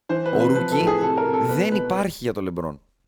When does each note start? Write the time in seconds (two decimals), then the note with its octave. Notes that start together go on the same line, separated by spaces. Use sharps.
0.09 E3 C5
0.26 B4
0.32 C3
0.40 B4
0.55 F3 B4
0.72 A4
0.80 A2
0.87 G#4
1.02 C3 A4
1.17 A#4
1.26 C3
1.33 A4
1.49 B2 B4
1.72 B2 B4